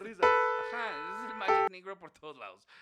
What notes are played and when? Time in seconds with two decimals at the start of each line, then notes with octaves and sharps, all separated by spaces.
0.23 A4 B4
1.48 G4 A4